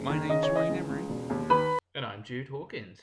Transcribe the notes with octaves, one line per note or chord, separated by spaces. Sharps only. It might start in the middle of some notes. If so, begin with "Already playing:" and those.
Already playing: F#1
D#3
C#3 D#5
C#5
E3
D#5
C#2
C#2
E1
D#2
D#3 B4 B5